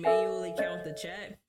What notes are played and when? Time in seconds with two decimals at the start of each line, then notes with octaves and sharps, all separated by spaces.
0.05 A4 A#4 E5 G#5
0.58 C#5 D#5